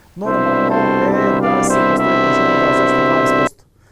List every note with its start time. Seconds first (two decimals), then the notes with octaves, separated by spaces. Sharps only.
0.24 C2 B2 G3 D4 C5 E5
0.68 A4 C5
1.11 C5 E5
1.40 D5 F5
1.69 C5 E5
1.97 C5 E5